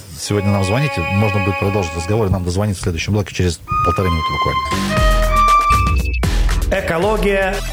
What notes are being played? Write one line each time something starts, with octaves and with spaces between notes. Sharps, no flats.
C#4 D#7
D#6
C6
D#5
D6